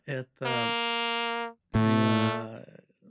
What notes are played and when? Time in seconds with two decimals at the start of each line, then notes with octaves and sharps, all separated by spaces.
0.46 A#3
1.75 A2 A3